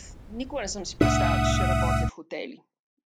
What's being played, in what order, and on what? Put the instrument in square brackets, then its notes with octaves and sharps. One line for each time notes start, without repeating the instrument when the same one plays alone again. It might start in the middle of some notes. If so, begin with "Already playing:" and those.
[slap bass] C2 A2 D4 [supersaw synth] E5 F#5 D#6